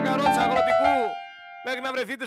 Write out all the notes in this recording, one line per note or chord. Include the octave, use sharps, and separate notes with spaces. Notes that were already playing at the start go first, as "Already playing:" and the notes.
Already playing: C#3 F3 A3 D4 F4
G5 A5
F5 G5
E5 F#5
E5 F#5
F5 G5